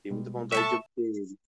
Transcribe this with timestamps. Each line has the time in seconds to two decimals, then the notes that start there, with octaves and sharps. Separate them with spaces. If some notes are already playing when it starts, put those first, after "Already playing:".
0.11 B2 G3 G#3
0.52 A2 A4 E5 A5 C#6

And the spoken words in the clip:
Tenho muita vontade de obter ele.